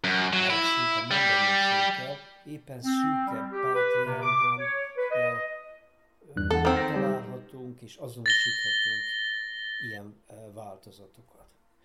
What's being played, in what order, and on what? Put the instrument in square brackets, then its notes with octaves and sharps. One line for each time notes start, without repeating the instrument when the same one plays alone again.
[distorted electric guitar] F#2
F#3
E4
G3
[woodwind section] C4
G3
G4
B4
C3
D6
C#5
B4
D#5
[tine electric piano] E2 G2 F#6
[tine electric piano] E2 F#5 [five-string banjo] A4
[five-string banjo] D#3 C4
[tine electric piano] A#6
G3 G4
[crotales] A6 A#6 G7